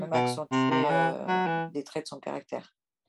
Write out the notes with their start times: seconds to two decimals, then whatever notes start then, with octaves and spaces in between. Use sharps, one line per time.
0.14 B2
0.52 C3
0.71 C3
0.83 D3
0.89 E3
1.28 F#3
1.46 E3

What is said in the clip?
même accentué des traits de son caractère.